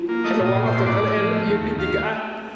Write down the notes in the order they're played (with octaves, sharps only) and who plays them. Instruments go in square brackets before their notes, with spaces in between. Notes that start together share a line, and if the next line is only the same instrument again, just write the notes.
[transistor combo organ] A#3
A3 D#5
A#2
D#5
A#2
A#2 C5
C5
A2 D5
A2
F3
A3
D#2
D#2
D#2 F5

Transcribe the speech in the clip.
Xayawaanaadka kale ee iyo dhidiga ah